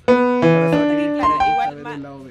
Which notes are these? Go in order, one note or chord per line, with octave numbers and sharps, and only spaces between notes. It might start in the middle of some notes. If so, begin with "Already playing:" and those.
B3
E3
D4
C6
G5